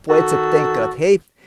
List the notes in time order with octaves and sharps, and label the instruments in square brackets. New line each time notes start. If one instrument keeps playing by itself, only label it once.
[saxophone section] D#3 F#4 A4